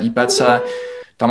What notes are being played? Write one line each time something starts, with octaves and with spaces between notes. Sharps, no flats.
F#4
G4
A4
B4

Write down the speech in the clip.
IPC. Tam